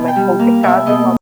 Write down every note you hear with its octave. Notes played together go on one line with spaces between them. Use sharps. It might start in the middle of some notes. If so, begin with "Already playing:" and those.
Already playing: B2
G5
G3
A#3 F5
B2 E5
B2 D#5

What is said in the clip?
mais complicado, e o nosso